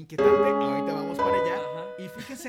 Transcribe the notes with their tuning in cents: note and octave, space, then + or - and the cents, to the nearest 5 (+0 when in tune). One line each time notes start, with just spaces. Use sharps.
G#3 +0 C#4 +15 G#4 +5
B4 +0 D#5 -15